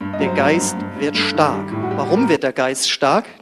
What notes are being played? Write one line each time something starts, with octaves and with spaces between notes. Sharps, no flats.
G2
D#5
F#3
C5
F#3
G2
G2
G2
G2 A4
D#3
G3
A2
F#4
G3 G4
G4
G3
A#4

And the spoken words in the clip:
der Geist wird stark. Warum wird der Geist stark?